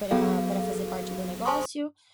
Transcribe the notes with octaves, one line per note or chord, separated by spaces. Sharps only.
F#3 B3 F#4 G#4 A4 F5
C5 G#5 A5 C6 C#6 D#6